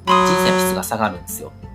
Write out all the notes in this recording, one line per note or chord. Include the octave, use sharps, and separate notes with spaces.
F#3 B5 C6 D#6